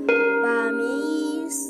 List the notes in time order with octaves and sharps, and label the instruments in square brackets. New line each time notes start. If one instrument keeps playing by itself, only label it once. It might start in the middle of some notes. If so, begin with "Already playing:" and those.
[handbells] A#4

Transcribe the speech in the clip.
把棉衣